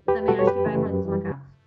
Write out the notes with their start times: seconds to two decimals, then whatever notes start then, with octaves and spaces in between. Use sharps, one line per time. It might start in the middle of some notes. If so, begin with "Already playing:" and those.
0.08 E2 G4 B4
0.28 B2 G3 F#4 A4
0.39 C#5
0.47 F#2 G4 B4
0.66 C#3 E3 A3
0.86 F#2
1.05 E3 G3